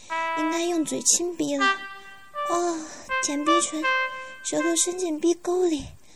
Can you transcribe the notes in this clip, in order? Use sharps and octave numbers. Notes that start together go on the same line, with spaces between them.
E4
G4
D5
C5
D5
C5
C5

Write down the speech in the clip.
应该用嘴亲逼了。哦，舔逼唇。舌头伸进鼻沟里，